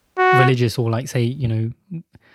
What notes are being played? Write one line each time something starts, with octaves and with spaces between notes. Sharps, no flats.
F#4